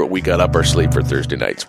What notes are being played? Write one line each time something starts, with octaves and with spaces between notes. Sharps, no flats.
D2 B2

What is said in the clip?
what we got up our sleeve for Thursday nights.